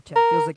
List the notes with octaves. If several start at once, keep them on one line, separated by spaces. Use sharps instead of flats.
A#4